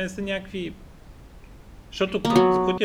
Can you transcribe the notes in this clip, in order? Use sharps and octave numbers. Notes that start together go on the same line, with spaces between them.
A#3
B3
F#3